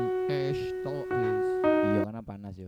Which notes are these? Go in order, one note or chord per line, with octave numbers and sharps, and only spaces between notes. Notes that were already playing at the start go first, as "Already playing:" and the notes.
Already playing: F#4
F#4
D#4